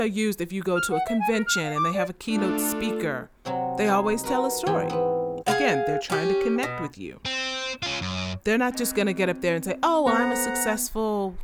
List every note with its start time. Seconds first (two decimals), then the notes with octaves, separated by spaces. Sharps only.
0.75 F6
0.90 F#5
1.06 E5
1.20 G#5
1.32 A#4
1.46 F6
1.63 F5
1.75 D6
1.94 D5
2.29 A3 D4 F4 A4
3.45 C3 F#3 C4 F#4
3.84 D#4 C5 G#5
4.24 F#4 A#4 B4
4.67 E2 G#2 E3 C4 G5 G#5
4.89 B3 C4 B4
5.46 G#4 C5 F5 F#5
6.10 C#4 G4
6.63 B2
7.25 C4
7.83 C#4 F4
8.02 F#2
8.71 C4 D#5
10.06 B3 A4 C5 F#5 A#5